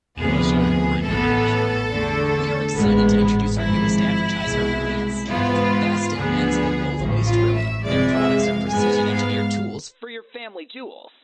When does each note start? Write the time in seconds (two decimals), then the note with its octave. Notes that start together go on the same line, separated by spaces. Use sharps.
0.18 D2 C3 F3 B3 G#4
0.61 G#4
1.03 A1 A2 E3 B3 A4
1.88 E2 D3 A3
2.74 A1 G#2 G#3 B3
3.58 G#1 G#2 F3 E4
4.43 C2 B2 G#3
5.28 G#2 E3 B3 F4
6.14 D2 D3 F3 B3 G#4
6.99 A1 A2 F3
7.27 F4
7.55 E5
7.83 F2 C3 E3 G#3 D5
8.12 E5
8.40 F5
8.69 G#2 G#3 B3 G#5
9.12 F5